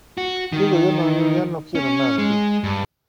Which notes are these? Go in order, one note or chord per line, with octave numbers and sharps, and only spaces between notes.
F#4
D#3
C#4
G#3
G2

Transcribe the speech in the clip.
Digo, yo no, yo ya no quiero nada, digo